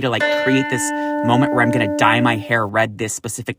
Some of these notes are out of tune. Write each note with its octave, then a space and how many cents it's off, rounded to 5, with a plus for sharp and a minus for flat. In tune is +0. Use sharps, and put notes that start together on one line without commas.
D4 +15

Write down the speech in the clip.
to like create this moment where I'm going to dye my hair red this specific